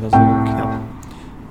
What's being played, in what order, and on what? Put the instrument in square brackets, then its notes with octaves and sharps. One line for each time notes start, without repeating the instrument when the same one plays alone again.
[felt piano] C2 A2 G5